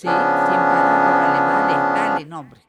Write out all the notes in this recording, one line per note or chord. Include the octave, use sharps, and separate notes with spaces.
C#3 F3 B3 C#4 D4